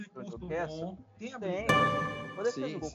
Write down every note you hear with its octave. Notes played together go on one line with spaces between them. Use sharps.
D5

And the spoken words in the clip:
contra o bom, tem Tem. habilidade. quando ele Sim, fez o gol sim.